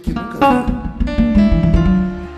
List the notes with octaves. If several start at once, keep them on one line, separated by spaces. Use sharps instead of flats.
B3
A#3
C#4
B3
B3
B3
B3
A#3
G#3
E3
E3
E3
F#3